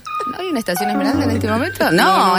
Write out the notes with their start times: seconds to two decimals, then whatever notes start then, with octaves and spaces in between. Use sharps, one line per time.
0.06 D#6
0.76 F#5
0.95 C#4
1.13 G2
1.48 G6
1.81 G6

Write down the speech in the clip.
¿No hay una estación Esmeralda en este momento? No, No, no.